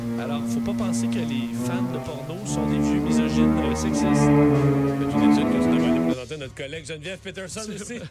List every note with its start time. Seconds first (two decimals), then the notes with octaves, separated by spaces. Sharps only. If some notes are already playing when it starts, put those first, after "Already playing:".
Already playing: A#2
0.40 A#2
1.57 B2
1.86 C3
2.45 D2 D3
3.04 D#2 D#3
3.33 D#2 D#3
3.92 D2 D3
4.51 C#3
5.09 D2 D3
5.39 E2 E3